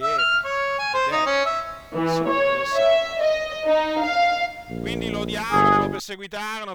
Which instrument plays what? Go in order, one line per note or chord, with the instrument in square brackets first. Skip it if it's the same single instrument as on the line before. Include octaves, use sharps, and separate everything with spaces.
[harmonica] E5
F6
C#5
G#5
C5
D#4
C#4
E5
[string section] E3
C#5
E5
D#5
D#4
F5
[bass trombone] A#1
[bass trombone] G1 [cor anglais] G#4